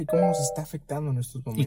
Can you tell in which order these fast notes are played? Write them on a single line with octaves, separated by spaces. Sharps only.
D#5 B4 D5 G5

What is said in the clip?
y cómo nos está afectando en estos momentos.